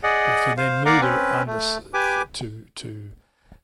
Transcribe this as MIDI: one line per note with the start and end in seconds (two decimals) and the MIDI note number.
0.03 0.53 68
0.03 0.53 74
0.03 0.53 75
0.03 0.53 78
0.57 0.83 72
0.57 0.83 77
0.86 1.01 58
0.86 1.01 74
0.86 1.01 77
0.86 1.01 78
0.86 1.01 82
0.86 1.01 86
1.01 1.43 60
1.01 1.43 61
1.01 1.43 71
1.47 1.78 57
1.94 2.22 67
1.94 2.22 71
1.94 2.22 80
1.94 2.22 86